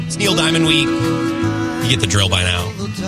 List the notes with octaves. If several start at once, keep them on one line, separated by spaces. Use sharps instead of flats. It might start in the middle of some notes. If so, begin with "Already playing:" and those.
C#4 E4